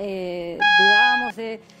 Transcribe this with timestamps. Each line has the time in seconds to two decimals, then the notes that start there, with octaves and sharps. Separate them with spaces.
0.61 G#5